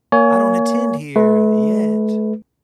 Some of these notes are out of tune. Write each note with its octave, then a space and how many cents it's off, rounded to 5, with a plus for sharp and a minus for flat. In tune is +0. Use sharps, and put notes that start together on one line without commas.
A#3 +0 C#5 +30 G#5 +0
A3 -40 B4 +0